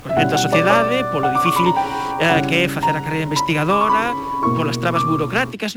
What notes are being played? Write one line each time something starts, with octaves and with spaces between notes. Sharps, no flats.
E5
B2 G3 C#4 E4 F#5
F#5
D5
D5
F#5
D6
C#6
B5
A#5
G5
C#3 G3 C#4 E4 F#5
A#5
B5
D6
C#6
B5
B2 A#3 E4 C#6
D6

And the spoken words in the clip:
conhecimentos da sociedade, polo difícil eh, que é facer a carreira investigadora, polas trabas burocráticas,